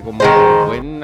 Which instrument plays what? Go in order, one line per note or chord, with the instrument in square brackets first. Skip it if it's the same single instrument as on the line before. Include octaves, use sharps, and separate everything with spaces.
[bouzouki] D#3 G#3 C5